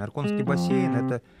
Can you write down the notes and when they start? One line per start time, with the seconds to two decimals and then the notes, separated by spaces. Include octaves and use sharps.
0.24 G#3
0.47 F2
0.71 C3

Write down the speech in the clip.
Арконский бассейн это